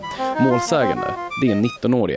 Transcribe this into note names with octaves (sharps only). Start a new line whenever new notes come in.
B5
C4
D#4
F4
A#3
C4
F#4
F4
D6
D#5
D#6